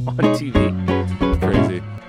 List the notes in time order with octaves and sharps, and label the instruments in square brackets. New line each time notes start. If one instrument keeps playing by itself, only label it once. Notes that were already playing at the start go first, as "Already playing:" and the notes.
Already playing: [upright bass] B2
[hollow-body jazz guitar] G#3 D#4 G#4 C#5
[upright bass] F#2 [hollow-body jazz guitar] G#3 D#4 G#4 C#5
[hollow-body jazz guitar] F#3 C#4 G#4 B4
[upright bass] F#2 [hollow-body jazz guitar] F#3 C#4 G#4 B4
[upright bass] E2
F#2
[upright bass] G#2 [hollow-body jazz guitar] B2 G#3 C#4 E4